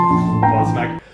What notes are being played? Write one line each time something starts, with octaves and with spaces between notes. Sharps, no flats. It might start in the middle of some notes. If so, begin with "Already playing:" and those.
Already playing: F3 A5 C6
A#1
A2
A#1 G5 A#5
E3